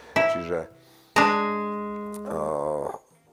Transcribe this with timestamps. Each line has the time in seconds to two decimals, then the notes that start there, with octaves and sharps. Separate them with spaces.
0.16 E4
1.16 G#3 D4 A#5